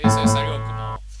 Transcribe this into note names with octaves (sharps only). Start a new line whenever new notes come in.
A2
A2